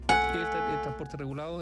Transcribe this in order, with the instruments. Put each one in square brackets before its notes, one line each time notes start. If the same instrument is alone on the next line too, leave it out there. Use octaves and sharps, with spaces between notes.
[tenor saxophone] A3 [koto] F#5 [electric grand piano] G#5